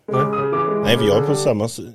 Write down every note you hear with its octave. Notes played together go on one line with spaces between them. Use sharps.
G#3
D6
C#3
D#6
C#3
E3 D6
G#3
C#3
C#3
D3
G3